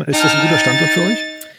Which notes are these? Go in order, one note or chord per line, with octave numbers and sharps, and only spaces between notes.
D#4 G5 A5 F6
A6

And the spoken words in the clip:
Ist das ein guter Standort für euch?